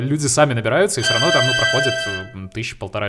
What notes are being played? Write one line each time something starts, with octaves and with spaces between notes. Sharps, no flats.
E5 G6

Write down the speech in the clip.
люди сами набираются, и все равно там, ну, проходит э, тысяча-полтора